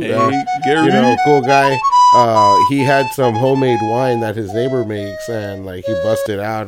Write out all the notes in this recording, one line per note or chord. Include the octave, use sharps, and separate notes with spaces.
C#6
F#5
F#5
F#5
G#5
F#5
G#5
F#5
F#5
G#5
B5
A5
C#6
B5
B5
A5
G#5
G#5
A5
A5
G#5
F#5
E5
D#5
C#5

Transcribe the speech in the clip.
Hey, Uh, Gary. you know, cool guy. Uh, he had some homemade wine that his neighbor makes, and like he busted out,